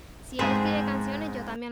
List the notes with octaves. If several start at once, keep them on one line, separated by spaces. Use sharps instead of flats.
F2 G#2 C4 G#4 E5